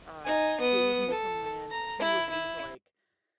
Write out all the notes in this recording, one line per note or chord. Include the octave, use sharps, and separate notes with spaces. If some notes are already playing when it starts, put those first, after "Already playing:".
D#4 G#5
B3 D#6
A4
A#5
E4
E4